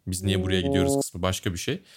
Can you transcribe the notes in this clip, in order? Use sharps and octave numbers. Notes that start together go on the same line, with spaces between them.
F#3
C#3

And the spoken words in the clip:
Biz niye buraya gidiyoruz kısmı başka bir şey.